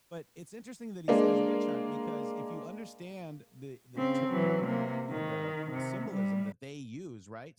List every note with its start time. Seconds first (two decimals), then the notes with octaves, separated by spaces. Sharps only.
1.08 G#3 A#3 D4
3.96 C#3 C4
4.28 E3 F#3
4.64 C3 A#3
5.10 D#3
5.71 C3
6.09 G3